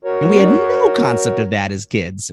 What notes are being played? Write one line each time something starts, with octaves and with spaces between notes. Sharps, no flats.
F#4 A#4 C#5